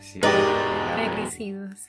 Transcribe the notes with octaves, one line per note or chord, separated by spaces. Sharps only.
G#2 B2 G#3 G4 A#4 B4 D5 D#5